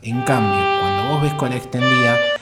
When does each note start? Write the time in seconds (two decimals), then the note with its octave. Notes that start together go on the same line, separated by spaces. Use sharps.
0.16 G4
1.80 D5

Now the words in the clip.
En cambio, cuando vos ves con la extendida,